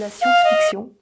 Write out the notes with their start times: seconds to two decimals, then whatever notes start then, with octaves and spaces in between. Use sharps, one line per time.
0.21 F5
0.44 D#5